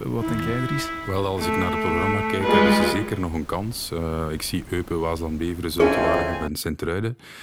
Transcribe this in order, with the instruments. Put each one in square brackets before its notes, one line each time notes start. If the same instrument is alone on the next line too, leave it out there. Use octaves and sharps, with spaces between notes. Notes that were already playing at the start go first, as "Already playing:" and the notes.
[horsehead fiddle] E4
A3
[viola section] G3 G#3 F4 [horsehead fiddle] B4
[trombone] F2 [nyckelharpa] C4 G#5 [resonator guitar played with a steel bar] C#4 E4 A#4 [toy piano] G#4